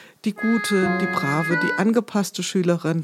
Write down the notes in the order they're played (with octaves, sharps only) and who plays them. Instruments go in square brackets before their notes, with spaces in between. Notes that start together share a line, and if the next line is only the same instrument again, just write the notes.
[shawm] G#4
[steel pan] F#3 F4
[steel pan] D4 [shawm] B4